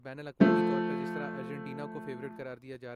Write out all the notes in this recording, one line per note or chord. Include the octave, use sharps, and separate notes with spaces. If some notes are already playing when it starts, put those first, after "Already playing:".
F3 A3